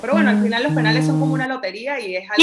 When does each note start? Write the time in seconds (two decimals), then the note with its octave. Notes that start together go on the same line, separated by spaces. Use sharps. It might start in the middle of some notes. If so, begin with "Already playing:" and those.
0.13 G#3
0.69 D#3